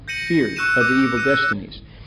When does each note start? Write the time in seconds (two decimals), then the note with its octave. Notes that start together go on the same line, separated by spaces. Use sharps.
0.08 G6 A#6 C#7 D#7 F#7
0.56 C#6 E6 F#6 C#7 D#7 E7
0.80 D6 G6 D#7
1.17 E6 D#7